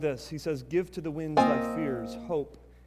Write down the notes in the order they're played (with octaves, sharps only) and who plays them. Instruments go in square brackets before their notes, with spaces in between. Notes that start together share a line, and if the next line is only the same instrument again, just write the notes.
[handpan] A#3 D#5 [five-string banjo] C4 F4 G#5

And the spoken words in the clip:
this He says, Give to the winds thy fears, hope,